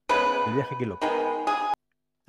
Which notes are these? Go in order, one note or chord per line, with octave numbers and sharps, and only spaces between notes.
C#3 G#3 B3 B4
D#3 G#3 B3
G#4